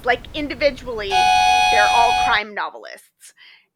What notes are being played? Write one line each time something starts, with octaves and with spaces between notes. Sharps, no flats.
F#5 G#5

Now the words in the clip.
Like individually, they're all crime novelists.